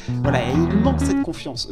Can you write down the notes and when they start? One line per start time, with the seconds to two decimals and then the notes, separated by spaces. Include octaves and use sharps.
0.08 B2
0.24 E1
0.39 E1
0.54 E2
0.70 F#3
0.86 D#2
1.01 C#4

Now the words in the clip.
voilà il lui manque cette confiance.